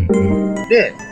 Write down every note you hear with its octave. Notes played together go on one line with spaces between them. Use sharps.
G3 A#4
D#4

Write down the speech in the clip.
で、